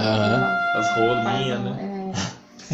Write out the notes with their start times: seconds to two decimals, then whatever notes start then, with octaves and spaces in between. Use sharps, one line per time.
0.17 F5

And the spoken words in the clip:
Ela As rolinhas, um- né?